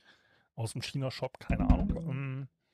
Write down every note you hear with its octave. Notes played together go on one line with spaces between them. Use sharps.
F3
C4
C#4
G#3
E3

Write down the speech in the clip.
aus dem China-Shop, keine Ahnung. Ähm,